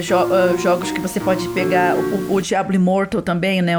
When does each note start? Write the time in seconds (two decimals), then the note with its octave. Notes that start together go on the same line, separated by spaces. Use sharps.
0.08 A#2 F4
0.45 F#3
0.82 A#3 D#4
1.19 A#2 D#4
1.38 F4
1.56 D3 F#4
1.94 F3